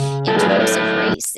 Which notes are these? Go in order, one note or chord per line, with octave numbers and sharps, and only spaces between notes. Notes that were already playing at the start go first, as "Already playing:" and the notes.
Already playing: C#3
A2 F#3 A3 F#4 A4
G#4 B4
B4 D5
A4 C#5